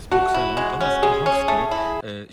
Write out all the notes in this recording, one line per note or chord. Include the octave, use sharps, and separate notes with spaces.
A3 F#4
E4
G#3
C#4
G#3 G#4
C#4
A3
E4